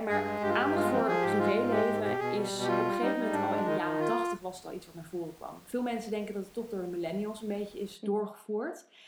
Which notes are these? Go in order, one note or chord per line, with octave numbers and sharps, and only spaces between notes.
G2 G#4
G#3
G2 G4
F4
G2 G4
G#3 F4
B3
F3 C4
F3 G#4
G#2 G4
G#3 F4
G#2
G#3 G4
G#2
B2 G4
B2 G#4
G3
B2
G4
G3 F4
G3
G3 D#4
G3
G#2 D4
G#3
D#3 D#4
D#3
F4